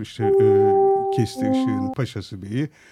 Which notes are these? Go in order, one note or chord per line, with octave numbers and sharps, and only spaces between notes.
G4
C4